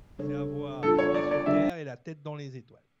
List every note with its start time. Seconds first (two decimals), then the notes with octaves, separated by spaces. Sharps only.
0.18 C#3 G3 D4 A4 C#5
0.83 A#2 G3 D4 F4 A4
0.99 C#5
1.14 D5
1.31 D5
1.46 D3 G3 D4 G4 E5